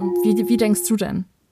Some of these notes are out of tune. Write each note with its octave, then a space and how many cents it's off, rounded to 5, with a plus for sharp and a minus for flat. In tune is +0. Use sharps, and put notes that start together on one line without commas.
F4 +25 G#5 +0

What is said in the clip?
Wie, wie denkst du denn?